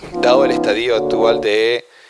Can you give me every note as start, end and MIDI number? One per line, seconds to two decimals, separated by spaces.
0.14 0.73 53
0.14 0.73 59
0.14 0.73 61
0.14 0.73 63
0.94 1.42 50
0.94 1.42 58
0.94 1.42 66
0.94 1.42 69
0.94 1.42 73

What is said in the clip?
dado el estadio actual de